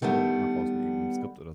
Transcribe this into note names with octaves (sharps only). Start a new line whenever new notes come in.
D#3 G3 A3 B3 D4